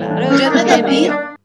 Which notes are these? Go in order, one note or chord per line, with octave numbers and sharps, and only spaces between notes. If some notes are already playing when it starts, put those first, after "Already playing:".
Already playing: A2 E3 G3 A#3
D4
C#4
D#4
D#3 G3 A#3 D4
D4
C#4
D4